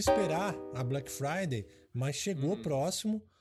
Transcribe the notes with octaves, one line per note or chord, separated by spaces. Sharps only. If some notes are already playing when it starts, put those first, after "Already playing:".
B3 D#4 G4 C#5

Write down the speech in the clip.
esperar a Black Friday, mas chegou próximo.